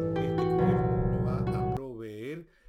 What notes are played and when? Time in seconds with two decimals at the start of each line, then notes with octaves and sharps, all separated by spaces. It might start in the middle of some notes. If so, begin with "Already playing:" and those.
Already playing: A1 G2 E3 A4
0.16 G4
0.38 F#4
0.58 C2 A#2 F#3
1.47 F#4